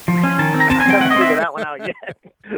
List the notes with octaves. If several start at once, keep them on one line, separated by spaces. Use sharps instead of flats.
F3
C#4
D#3 A5
C4
A#5
C4 A5
G#5
C4 G5
A3 F#5
D#5
C4 E5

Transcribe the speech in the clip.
I haven't figured that one out yet.